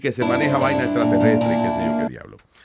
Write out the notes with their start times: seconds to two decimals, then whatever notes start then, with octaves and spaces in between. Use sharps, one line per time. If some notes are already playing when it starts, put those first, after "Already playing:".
0.21 G2 D4 E4
0.41 G2 C4 D4
0.61 G2 D4 E4
0.82 G2
1.01 A#2
1.20 A#2
1.41 A#2 D4 E4
1.60 A#2
1.79 A#3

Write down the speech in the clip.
que se maneja vaina extraterrestre y qué sé yo qué diablo.